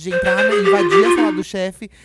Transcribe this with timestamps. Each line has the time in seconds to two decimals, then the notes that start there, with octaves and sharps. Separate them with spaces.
0.11 C5
0.24 C5
0.37 C5
0.51 G#4
0.64 G4
0.77 F4
0.91 G4
1.04 F4
1.17 D#4